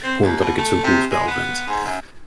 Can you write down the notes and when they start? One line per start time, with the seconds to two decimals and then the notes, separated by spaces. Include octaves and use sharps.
0.04 C4
0.22 D#2
0.41 B2
0.57 A3
0.84 C3
1.11 G#3
1.27 B3
1.67 G#2
1.84 F#2